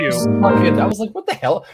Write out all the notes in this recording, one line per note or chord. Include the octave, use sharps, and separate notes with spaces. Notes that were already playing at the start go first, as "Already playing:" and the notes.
Already playing: D5
G#2 G3 A#3
A#4
G#2 G3 A#3 C5